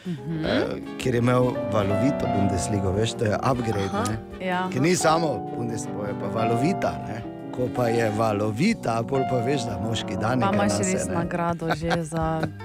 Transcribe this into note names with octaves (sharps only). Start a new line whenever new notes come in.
G#3
E3
C#3
C#3
G#3
E3
C#3
C#3
B2 D5
F#3
B2 E5
F#3
B2 F5
F#3
B2
F#3
A#2
G3
A#2
G3
A#2 G5
G3
A#2
G3
G#3
F3
D3
D3
G#3 F#5
F3
D3
D3
B2
G3
B2
G3
B2 F5
G3
B2
G3
G3
E3
C#3
C#3
G3 F#5
G5
E3 F#5
C#3
C#3
B2
F#3
B2
F#3
B2 F5
F#3
B2
F#3
A2
F#3
A2
F#3
A2 D#5
F#3
A2
F#3
D3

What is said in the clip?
-huh. uh, ker je imel valovito Bundesligo, veš, to je upgrade. Aha, Ne, ja. Ker ni samo Bundesliga, je pa valovita. Ne. Ko pa je valovita, pol pa veš, da moški dan Pa nekaj imaš res ne. nagrado že za.